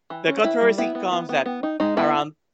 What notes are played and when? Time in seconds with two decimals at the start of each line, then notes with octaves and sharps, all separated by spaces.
0.10 E3
0.28 C#4
0.44 E3 E4
0.61 G3
0.78 B3 E4
0.95 B3
1.12 B3
1.29 B3
1.46 B3
1.63 D#4
1.80 G#3 D#4
1.97 B3 E4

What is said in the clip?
the controversy comes that around